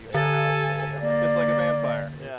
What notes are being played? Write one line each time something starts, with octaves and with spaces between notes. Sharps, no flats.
D3 A4 G#5 A6
A#3 D5